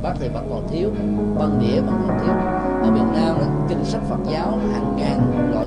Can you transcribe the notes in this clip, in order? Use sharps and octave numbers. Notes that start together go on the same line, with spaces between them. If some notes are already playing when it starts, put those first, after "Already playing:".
Already playing: F#1
D3
F#2
G#3
F#2
G#2
G#1
G#3
G#1
B2
C#4
F#3
B1
F#3
F#4
C#4
A2
D2
F#3
D3
E1
C#3
C#4
F#3
C#2
E2
G#3
C#3
F#1
B2
D4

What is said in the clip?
bắc thì vẫn còn thiếu, băng đĩa vẫn còn thiếu. Ở miền nam đó, kinh sách phật giáo hàng ngàn loại